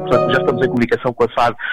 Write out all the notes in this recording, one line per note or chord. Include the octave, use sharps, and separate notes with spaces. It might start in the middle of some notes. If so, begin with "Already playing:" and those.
Already playing: F#2 D#3 F#3
D#5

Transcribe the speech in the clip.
Portanto, já estamos em comunicação com a SAD